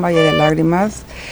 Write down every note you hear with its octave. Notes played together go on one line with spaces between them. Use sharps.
D5